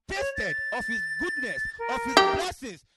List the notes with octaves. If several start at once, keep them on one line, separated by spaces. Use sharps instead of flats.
C#5
A6
A#4
G4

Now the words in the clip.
tasted of His goodness, of His blessings,